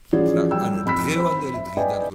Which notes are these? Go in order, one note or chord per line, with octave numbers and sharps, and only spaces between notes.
E3 F3 C#4 F#4 G#4 D5
G3 G5 E6
F2 C4 B5 E6 B6
C5 B5
E5
B4 D5 D#5 G5 G#5